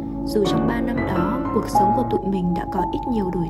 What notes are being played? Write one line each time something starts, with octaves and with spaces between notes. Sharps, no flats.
G#1 E2 D4 F#4 C#6
C4
F#1 C2 F#2 F#3 A3 B6
F3 D4 E6 F6
G#2 C6
A#2 A3 D#5